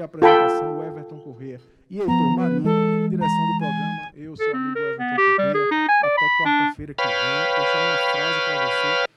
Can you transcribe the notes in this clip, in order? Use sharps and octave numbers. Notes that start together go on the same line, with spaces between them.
F4 A4 G5 B5
F3 B3 A#5
B4
E3 G#3 A4
A#5
G#5
A4
C4
A#4
B3
G4
G3
G#4
D#4
G#5
D5
B5
D4
B4 C#5 F5 G5 B5 F6